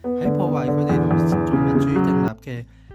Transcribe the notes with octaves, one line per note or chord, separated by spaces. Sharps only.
B3
D3
B3
D3
E2
E2
E2
C#3
C#3
F#3